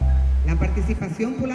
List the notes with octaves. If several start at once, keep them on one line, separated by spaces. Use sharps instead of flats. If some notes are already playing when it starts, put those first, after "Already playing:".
C2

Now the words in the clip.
La participación